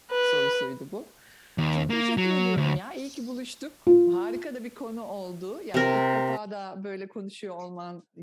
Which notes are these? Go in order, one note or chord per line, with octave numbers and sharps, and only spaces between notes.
B4
D#2
A#3
F#3
D2
F4
C3 A#4